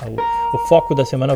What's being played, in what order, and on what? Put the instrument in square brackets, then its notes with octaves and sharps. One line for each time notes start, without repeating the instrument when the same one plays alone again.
[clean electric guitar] A#4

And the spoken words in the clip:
a, o, o, foco da semana